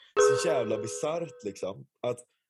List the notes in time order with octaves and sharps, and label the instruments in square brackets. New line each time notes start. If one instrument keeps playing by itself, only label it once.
[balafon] G#4 B4